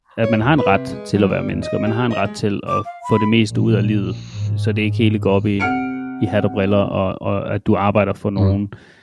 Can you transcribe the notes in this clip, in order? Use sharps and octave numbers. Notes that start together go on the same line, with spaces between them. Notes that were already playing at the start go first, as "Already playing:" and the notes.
C#5
D#2
B4
C3
G#3
F#3
G3
E2
D#5
G4
D#5
G#3
D6
F5
B5
A#1
G#2
C3 F#5 F6 C#7 D7